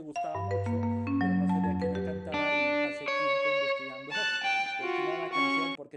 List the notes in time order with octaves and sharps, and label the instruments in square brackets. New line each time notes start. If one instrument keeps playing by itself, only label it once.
[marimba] F5
G2
B4
A#3
A#3
C#4
F#3
A5
F2
B4
G4
[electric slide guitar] D4
C#5
[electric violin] A5 F#6
G5
F4 F#4
C#4 C#6